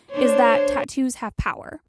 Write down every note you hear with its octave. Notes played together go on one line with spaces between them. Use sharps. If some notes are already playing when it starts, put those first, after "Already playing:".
D4 C5 C#5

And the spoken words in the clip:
is that tattoos have power.